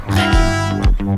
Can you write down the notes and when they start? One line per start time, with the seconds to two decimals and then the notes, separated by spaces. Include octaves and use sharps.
0.16 E4 F#4 F5 G5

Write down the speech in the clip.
Radio.